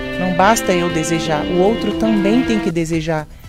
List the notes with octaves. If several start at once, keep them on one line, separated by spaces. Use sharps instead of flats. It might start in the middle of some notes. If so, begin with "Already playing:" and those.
Already playing: C3 D4
A2 C4
F2
A2
G2
F2
E3
E3 A#3
A#3
E3